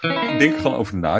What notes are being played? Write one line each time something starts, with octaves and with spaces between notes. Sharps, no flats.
E3
C#4
E4
A#3
D#4